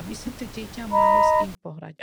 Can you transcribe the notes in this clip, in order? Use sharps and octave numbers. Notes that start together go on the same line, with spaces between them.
D#5 A#5 B5